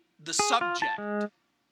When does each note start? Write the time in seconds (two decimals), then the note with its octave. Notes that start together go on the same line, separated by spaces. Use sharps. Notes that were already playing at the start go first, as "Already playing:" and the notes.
0.39 G#4
0.61 F4
0.82 A5
0.98 G#3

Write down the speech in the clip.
the subject